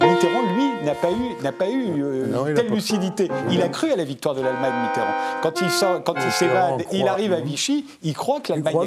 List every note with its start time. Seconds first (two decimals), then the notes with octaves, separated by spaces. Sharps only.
0.01 F4 A#4
2.90 A3 G4 G#4
3.29 C#3 G3 C4 G#4 C5
3.46 C#3 F#3 A#3 B3 C#4 D4
4.43 C4 D#4 B4 G5
5.56 F4
6.16 A4 C5 F5 F#5 G#5